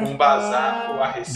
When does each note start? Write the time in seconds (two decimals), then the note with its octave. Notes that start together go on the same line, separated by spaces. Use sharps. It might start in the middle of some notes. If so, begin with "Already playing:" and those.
0.22 G#3
0.53 A#3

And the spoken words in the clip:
Com bazar, o- a receita.